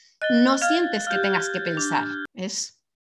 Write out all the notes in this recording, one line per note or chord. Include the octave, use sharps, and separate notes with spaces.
D#5 F#6 A6 G7
F5 F6 G#6
G4 F5 F6 G6
D4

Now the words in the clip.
no sientes que tengas que pensar, es